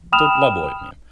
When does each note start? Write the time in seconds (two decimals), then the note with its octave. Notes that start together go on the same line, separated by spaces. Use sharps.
0.12 G5 B5 D#6 F6 E7 F7